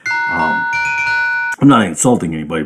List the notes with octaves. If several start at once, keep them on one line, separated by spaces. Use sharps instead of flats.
A#5 F#6 C7
A#5 F#6
A#5 F#6 D7
D#7
D7
A#5 F#6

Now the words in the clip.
Um, I'm not insulting anybody.